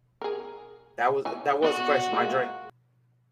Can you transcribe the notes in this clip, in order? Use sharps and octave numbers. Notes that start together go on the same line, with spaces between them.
G#4 A#4
E3 C#5 G#5
B3 F#4 D5
G#3 A#3 F4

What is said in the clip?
That was that was the question, right, Dre?